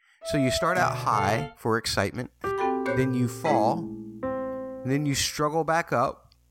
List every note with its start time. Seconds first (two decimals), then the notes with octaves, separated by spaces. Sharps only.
0.22 E5
0.75 D2 B2
1.11 A4 F5
2.58 C4 F#4 A4 G5 B5
2.85 A#2 B3 C5 C#5 F#6 G6
3.45 G#3 A3 C#4 E4 G#4 C#5